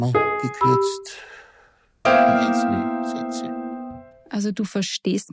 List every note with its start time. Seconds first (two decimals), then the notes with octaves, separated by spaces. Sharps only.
0.15 G#4
0.61 G4 B5 E6
2.05 A#3 B3 E4 C5 E5 F5 G5 D#6